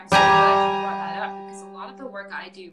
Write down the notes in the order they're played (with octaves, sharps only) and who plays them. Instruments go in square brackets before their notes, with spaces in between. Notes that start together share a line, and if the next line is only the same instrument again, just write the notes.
[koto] G3 G4 G#5 A#5